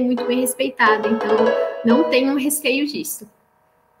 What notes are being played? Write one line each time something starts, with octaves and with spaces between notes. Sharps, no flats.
G#4 B4
A4 C#5
A4 C#5
G#4 B4
A4 C#5
B4 D#5
C#5 E5
B4 D#5